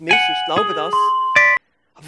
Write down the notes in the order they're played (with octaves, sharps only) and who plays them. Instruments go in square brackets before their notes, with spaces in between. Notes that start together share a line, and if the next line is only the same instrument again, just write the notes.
[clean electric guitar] F#5 G#5 [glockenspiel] F#7
[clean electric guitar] G#4
[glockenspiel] C6
[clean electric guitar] D5 [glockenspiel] B6